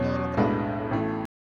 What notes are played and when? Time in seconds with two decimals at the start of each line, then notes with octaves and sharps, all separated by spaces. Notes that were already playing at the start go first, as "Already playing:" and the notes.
Already playing: E2 B2 F#3 C#4
0.37 B1 A2 G#3 B3 D4
0.91 A1 A2 E3 A3